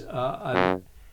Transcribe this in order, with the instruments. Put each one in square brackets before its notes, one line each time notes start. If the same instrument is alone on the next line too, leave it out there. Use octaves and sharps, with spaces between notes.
[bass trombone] F#2